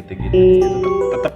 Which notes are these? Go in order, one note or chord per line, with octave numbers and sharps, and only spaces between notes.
A#1
F#3
G4
C#6
B4